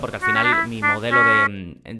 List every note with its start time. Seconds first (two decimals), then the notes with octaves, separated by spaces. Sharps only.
0.22 F#4
0.35 C#4
0.43 D4
0.53 E4
0.83 D4
1.12 C#4